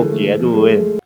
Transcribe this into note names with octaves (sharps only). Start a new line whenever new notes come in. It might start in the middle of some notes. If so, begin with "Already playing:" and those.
Already playing: D3 E3 F3 G#3
A3
F3
G#3
A3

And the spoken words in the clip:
okey lah tu kan.